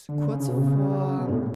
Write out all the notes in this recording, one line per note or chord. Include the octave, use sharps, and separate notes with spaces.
D3
C#3
C#3
B2
C#3
C#3
B2
G2
A2